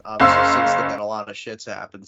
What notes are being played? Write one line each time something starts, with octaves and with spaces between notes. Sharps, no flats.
F#1 C5 F5 C6 E6